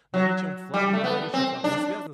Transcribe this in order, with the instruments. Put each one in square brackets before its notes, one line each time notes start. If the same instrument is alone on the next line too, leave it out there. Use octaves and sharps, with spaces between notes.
[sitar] F#3
G3
A3
B3
C4
D4